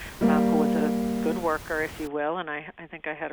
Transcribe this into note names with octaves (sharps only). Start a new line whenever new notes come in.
G3 A#3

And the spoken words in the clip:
um, who was a good worker, if you will, and I, I think I had